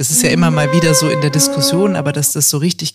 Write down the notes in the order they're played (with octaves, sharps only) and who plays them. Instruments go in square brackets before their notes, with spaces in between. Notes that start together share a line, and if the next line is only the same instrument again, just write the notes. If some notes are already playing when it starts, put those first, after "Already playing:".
[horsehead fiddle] B3
C5
C#4